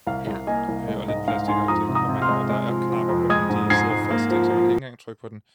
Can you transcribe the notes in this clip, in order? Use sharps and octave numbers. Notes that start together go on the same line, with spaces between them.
C2 F5
C2
A#3 D#5 G#5
C2
G#3
G#2 D#5
G#2 F5
G#2 G#5 C6
F2 A#5 D#6
C3
A#5 D#6
C3
C6 F6
G#3
G#3
F3
F3
F2
G#3 D#6 G#6
G#2
G#2 G#6 C7
G#2
A#3
F3
F3